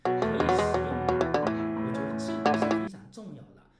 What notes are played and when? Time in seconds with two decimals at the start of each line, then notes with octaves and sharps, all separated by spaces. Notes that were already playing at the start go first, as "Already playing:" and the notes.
0.05 B2 F#3
0.22 E2 A3
0.40 E2 G#3
0.49 F#3
0.57 E2 G#3
0.74 B2 F#3
0.91 B2
1.08 E2 F#3
1.21 E2 E3
1.34 D3
1.43 A2 E3
1.60 E4
1.77 A2
1.94 C#4
2.11 A2
2.28 E4
2.45 A2 D3
2.54 E3
2.62 D3 E4
2.71 E3